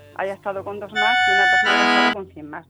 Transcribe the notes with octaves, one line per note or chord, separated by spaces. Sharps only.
F#5 A6
G#3 B3 E4 B5 F6 F#6